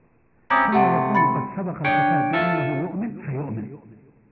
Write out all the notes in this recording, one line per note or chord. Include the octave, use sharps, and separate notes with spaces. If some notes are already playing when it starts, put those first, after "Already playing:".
C4 C#4 E4 A#5 D6 D#6
C3 A3 G4 F#5
B5 A6 C#7
D4 C#5 G5
F4 A4 E5